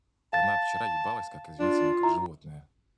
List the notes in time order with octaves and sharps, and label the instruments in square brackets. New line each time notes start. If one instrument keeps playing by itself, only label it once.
[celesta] F5 A6 [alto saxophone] A5
[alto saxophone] D4 [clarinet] F4
[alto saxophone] E4 [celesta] A#5